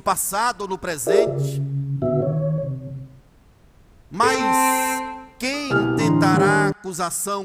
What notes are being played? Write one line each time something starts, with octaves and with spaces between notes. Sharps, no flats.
F4 G4 G#4 A#4 D5 E5
C#3
A#2 D3 B3 F#4 E5
D#3 C#5
C3
C4 A4
D#6
C2 B2 G4 G#5 F6
A2 D3 E3 A#5 C6
D#2 G3 D4 G4 C#5 F5